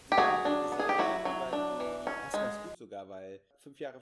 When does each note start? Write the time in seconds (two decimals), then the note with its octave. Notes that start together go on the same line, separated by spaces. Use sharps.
0.12 G4
0.17 F#3 F#4 G#4
0.45 D4
0.72 B3
0.79 G#4
0.89 G4
0.98 F#3 E4 F#4
1.25 F#3
1.53 D4
1.80 E3
2.07 C#4
2.34 G#3